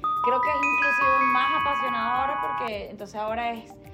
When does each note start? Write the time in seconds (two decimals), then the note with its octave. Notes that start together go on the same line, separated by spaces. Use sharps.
0.04 D#6
0.24 B5
0.43 B6
0.63 D#7
0.82 G#6
1.01 C#6
1.21 C#7
1.41 F#7
1.60 B5
1.80 G#5
1.99 F#6
2.19 G#5
2.39 B5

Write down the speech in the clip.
creo que es inclusive más apasionado ahora porque entonces ahora es